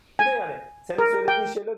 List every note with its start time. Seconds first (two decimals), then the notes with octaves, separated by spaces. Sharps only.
0.19 G#5
0.98 A#4
1.28 G5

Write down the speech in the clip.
Bir de yani senin söylediğin şeyler